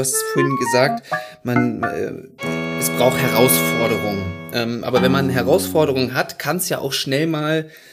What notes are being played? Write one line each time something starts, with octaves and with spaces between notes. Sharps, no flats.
A4
F4
C#6
A#5
A#3
D#5 F#5 D6 G#6 A6
D4 F5 E6 F#6 C7
F5 D6 F6 F#6 A6
E2 C#5
F#2 F#3 G5